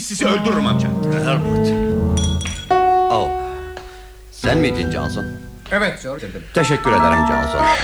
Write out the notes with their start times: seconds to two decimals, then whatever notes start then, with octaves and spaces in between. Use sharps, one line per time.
0.21 G#3
0.63 F#2 C3
1.01 D#3
1.40 G#1 A3
1.87 F#1 E2
2.71 F#4
4.44 A1 D#2 B2 B4
4.83 G2 E3 G6
6.57 A4
6.85 A#3
6.99 E5
7.13 A5
7.32 A#4
7.59 D#4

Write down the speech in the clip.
sizi öldürürüm amca. Dermot. Oh. Sen miydin Johnson? Evet dedim. Teşekkür ederim Johnson.